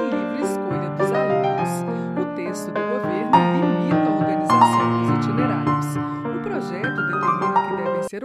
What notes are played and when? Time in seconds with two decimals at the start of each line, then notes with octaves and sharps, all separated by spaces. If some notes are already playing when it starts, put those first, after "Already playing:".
Already playing: A#3 C5
0.12 D4
0.42 G3
0.71 D3
0.99 G3 D5
1.14 D#5
1.29 C3 F5
1.44 G5
1.58 F3 G#5
1.88 A#3
2.16 D4
2.46 G#3
2.76 G#3
3.03 D#3
3.33 F3 A#5
3.62 D4
3.91 D#3
4.21 D#3
4.49 A#2 C6
4.61 A#5
4.73 C6
4.80 A#2
5.08 D3
5.38 D3
5.66 D3 C6
5.95 D3
6.25 A#3
6.54 G3
6.83 D3 G6
6.98 F6
7.13 G3 D#6
7.23 C6
7.27 D6
7.41 G3 C6
7.56 A#5
7.71 G3
7.86 C5